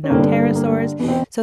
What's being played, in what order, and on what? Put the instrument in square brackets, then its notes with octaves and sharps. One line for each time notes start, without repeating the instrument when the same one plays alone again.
[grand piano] C#4
G2 D3 A#3 C4
B3
A#3
B3
A#3
E2 B2 B3
C4